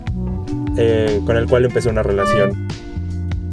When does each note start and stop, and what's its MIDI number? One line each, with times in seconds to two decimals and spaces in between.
0.12 0.36 54
0.46 1.52 62
2.19 2.47 56
2.19 2.46 74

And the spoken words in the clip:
eh, con el cual empecé una relación.